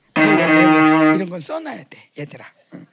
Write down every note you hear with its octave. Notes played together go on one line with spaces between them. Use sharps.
D#3
D#3
E3
D#3